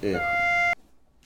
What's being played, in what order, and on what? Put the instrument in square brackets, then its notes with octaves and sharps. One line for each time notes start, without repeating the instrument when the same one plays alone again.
[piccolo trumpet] F5